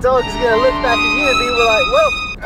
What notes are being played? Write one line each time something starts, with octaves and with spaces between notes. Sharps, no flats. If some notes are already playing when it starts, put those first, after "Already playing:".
A3 D4 G4 A#5
C6
D#6
E6
D#6
D#6